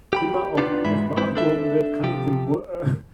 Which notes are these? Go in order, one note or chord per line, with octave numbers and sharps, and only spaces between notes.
G4 G5 B5
B3 D4 D#4 F4 B4
G#2 E3 G#3 E5 B5
G#3 C4 E4 B4 C5
D4 A4 E5
C3 F3 G4